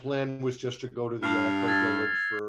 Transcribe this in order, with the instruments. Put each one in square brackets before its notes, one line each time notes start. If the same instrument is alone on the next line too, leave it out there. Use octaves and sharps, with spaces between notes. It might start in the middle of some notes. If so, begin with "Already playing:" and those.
[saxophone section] G2 [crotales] F6 C7 F7
[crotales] E6 G#6 A6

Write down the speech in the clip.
plan was just to go to the Eco Village for